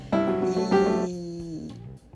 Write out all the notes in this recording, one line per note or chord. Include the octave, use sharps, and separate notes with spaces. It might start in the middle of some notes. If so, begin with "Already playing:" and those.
G2 E4
F#3
F#3
A3
G2 G4
A3